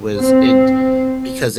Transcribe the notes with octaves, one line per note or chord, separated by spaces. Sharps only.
C4